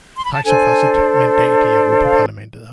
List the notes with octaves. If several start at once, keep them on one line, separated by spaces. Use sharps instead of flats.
C6
B5
A5
D4 A4 C5 G#5
F5